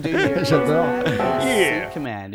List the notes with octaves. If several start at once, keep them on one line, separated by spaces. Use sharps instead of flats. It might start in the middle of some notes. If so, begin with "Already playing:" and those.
C#4
B3 F#4 B4 D6
F#4 G#4 C5 E5 G5 A5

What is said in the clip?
do here is J'adore. add a Yeah. C command,